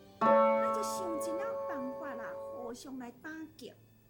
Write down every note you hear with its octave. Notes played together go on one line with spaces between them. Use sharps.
A3 C#5